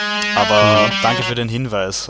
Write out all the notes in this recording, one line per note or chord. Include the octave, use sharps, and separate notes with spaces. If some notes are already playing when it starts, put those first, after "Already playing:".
Already playing: G#3
A#3
A3
G#3
G3
G3
F#3
F#3